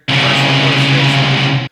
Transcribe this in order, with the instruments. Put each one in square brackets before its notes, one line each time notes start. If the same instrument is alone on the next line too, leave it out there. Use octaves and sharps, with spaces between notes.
[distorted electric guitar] C2 C#3